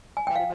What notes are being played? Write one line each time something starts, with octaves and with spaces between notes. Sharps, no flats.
G#5
G5
F5